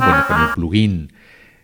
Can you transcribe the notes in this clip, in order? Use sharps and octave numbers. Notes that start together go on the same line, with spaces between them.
C4
C#4
G#3
A#3